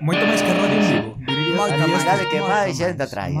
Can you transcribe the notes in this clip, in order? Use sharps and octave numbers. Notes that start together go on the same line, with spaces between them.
G#3 D4
A#4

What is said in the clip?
Moito máis que a radio en vivo, diría. A actividade que máis xente atrai.